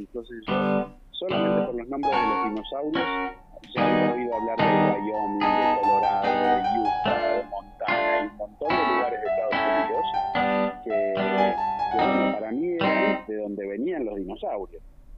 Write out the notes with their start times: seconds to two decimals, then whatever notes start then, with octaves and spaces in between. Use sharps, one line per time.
0.48 D3 G3 B3
1.31 D3 G3 B3
2.03 G#5
2.13 C#4 F#4 A#4 A5
2.95 C#4 F#4 A#4
3.77 D#3 G3 B3 D#4 G#4 G#5
4.04 G#5
4.32 A#5
4.59 D#3 G3 B3 D#4 G#4 A5
4.86 A#5
5.14 A5
5.41 B3 D#4 G#4 A5
5.62 A5
5.83 A5
6.03 G5
6.24 B3 D#4 G#4 G5
6.44 F#5
6.64 G5
6.85 G#5
7.06 A3 D4 F4
7.88 A3 D4 F4
8.65 G#5
8.70 A3 C#4 E4 G5
8.98 F#5
9.25 E5
9.52 A3 C#4 E4 G5
9.73 A5
9.94 A5
10.14 G5
10.35 G3 B3 D4 F#5
10.90 E5
11.17 G3 B3 D4
11.38 G#5
11.58 A5
11.79 G#5
11.91 F#5
11.99 G3 C4 D#4 G5
12.81 G3 C4 D#4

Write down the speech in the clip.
Entonces yo, solamente por los nombres de los dinosaurios, ya había oído hablar de Wyoming, de Colorado, de Utah, de Montana y un montón de lugares de Estados Unidos que, que bueno, para mí eran de donde venían los dinosaurios.